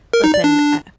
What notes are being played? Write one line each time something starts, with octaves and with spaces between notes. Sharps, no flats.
A#4
D#4
D5
D4